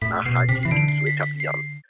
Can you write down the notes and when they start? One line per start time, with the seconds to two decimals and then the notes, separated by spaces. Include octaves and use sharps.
0.02 A2 B6
0.25 B2 C7
0.49 C3 B6
0.63 E3 C7
0.71 D3 D7
0.88 C7
1.06 B6
1.23 B6
1.40 C7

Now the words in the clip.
nachhaltig zu etablieren.